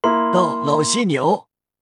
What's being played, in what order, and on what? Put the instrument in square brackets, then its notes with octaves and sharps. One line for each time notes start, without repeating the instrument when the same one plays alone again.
[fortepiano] A#3 E4 [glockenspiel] C6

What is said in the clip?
道：“老犀牛。”